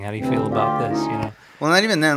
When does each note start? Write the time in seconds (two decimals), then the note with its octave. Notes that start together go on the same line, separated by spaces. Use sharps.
0.19 D2 C3 E3 C4
0.51 F4 G4 D5 F5
0.91 C#4 D#4 E4